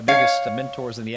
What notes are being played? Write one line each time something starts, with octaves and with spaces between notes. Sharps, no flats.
C#5 F5